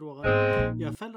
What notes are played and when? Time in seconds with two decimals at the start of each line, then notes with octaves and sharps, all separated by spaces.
0.24 G#2 G#3 B3 C4
0.56 A#1 D#4